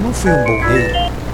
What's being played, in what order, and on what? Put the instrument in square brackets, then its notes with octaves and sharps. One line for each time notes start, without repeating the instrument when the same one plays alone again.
[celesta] B4 D5 G#5 F#6 G#6
C6 C#7 D7
F4 D5 B5 E6 G#6 B6
B4 A6 A#6 E7
F5 C7 F7 G7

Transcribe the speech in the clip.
não fui um bom rei,